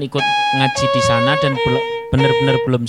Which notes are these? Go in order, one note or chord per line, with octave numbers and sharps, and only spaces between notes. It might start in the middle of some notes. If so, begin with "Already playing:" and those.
G#5
C#5
A#4
A#4